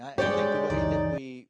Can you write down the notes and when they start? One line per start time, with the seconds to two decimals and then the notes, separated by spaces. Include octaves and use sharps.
0.18 G#3 G4 C#5 D5 G5
0.70 C#2 F#2 E3 D#4 D5